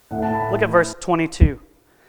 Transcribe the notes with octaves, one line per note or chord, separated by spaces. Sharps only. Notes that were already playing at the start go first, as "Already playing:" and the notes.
A2 A3 F#5
A5
B5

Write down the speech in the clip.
Look at verse 22.